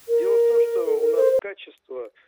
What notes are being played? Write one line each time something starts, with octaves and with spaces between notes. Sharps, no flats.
A#4
A4
A#4
C5